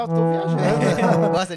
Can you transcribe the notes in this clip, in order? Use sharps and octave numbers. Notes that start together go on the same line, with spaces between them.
E3
E3
D3
F#3
E3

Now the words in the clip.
eu tô viajando. Gosta